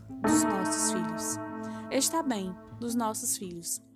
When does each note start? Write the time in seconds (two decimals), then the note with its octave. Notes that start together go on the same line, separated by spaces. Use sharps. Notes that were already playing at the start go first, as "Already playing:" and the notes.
0.24 A3 D#4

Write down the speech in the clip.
Dos nossos filhos. Está bem, dos nossos filhos.